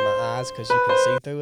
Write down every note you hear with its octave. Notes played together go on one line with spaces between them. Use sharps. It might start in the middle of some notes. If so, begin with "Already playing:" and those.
Already playing: C5
B4
C5